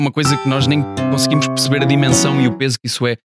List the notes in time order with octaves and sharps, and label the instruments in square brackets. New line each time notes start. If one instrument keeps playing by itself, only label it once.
[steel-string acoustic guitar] G4 [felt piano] A5 E6
[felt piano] G2
[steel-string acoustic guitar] C3
[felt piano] C#6
C#3 E3
[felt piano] E3 F#3 [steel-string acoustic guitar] B3 C#4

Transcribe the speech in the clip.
uma coisa que nós nem conseguimos perceber a dimensão e o peso que isso é